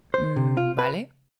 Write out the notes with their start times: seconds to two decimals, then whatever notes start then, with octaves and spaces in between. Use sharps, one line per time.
0.14 C5
0.36 C3
0.57 F4
0.79 B4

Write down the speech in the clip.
mm, vale,